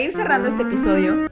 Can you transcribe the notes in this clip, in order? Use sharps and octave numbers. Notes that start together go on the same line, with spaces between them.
F3
G3
A3
A#3
C4
D#4
D4
D#4